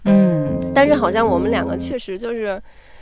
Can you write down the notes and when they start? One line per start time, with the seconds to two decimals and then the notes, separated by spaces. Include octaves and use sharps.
0.06 D#3 C5 D#5
0.46 F2
0.86 G#3
1.26 F2
1.66 F2